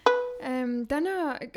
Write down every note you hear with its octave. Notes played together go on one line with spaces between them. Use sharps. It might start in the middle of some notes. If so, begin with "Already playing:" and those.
B4